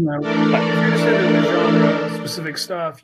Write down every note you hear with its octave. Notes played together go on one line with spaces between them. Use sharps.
E3 A3 D4 A4 A#4 D5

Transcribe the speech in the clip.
know, if you're just into the genre specific stuff,